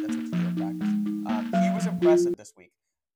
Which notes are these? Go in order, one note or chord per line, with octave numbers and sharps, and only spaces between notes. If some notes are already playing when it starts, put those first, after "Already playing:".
Already playing: D#4
A#3
F3
D#4
G#3
D#4
A#3
F#3
F3
F4